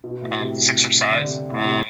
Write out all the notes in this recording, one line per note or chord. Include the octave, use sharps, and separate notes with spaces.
B2
A2
C3
D3
C3
A2
C3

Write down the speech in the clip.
um, the Sixer size. Um,